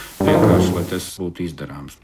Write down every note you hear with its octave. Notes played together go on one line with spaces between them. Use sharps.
G2
D#3
F3
A2
F#2